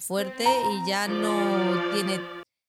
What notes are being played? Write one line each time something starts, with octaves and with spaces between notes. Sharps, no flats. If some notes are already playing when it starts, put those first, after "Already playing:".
C4
A#5
F3 D5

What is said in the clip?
fuerte y ya no tiene